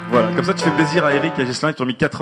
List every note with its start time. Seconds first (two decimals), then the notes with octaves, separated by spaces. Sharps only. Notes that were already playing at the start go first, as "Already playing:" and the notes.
Already playing: A2 F3
0.13 A2 F3
0.61 G2 D3 G3 A4 B4
0.78 A4 B4
0.94 B4 C#5
1.10 G2 D3 G3 C#5 D#5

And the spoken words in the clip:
Voilà, comme ça tu fais plaisir à Eric et à Gislain qui ont mis 4